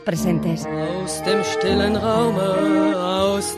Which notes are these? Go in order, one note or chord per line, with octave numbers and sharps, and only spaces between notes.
D2
D#3
A4
E2
E3
D#4